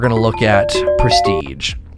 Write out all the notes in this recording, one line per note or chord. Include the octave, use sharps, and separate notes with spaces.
B5
F4
A5
D5
F#4
D5
A5
F5
G4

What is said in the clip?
going to look at Prestige.